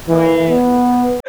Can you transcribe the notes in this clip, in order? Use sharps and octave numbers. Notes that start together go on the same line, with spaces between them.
E3
B3